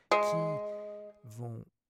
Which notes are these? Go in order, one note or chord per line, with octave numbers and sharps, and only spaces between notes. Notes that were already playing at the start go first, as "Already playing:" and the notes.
G#3